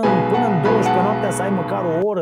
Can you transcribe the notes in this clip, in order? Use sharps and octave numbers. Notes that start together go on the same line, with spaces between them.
B1 B2 G#3 B3 G#5 B5
F#5 A5
B1 B2 G#3 B3 G#5 B5
F#5 A5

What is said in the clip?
în, până în 12 noaptea să ai măcar o oră